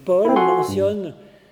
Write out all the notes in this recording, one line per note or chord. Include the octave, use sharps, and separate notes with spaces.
C4 E4
F#4 A4 F#5 G#5 C6
G2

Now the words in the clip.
Paul mentionne